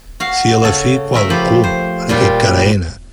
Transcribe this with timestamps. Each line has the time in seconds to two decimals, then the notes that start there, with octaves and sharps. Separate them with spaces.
0.20 F#4 F5
0.63 C#3 A4
1.14 A3 A#4 E5
1.30 F3 G4 B4
1.64 C5
2.09 A#2 G3 F4 G4